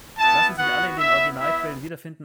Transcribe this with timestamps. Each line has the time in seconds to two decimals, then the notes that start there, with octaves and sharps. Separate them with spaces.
0.19 B3 E4 A5
0.59 B3 F#4 F#5
0.97 B3 E4 E5
1.37 B3 E4 E5